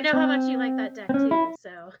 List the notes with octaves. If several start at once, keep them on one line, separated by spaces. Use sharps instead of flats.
C4
C4
C#4
E4